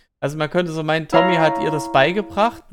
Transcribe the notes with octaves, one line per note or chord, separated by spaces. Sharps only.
E4 C#5 F5 A#5